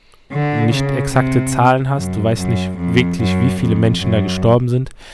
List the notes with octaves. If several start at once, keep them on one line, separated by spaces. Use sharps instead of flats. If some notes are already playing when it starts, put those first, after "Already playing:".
D3
C#3
C3
F#2
F#2
F2
F#2
F2
F#2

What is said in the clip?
nicht exakte Zahlen hast. Du weißt nicht wirklich, wie viele Menschen da gestorben sind.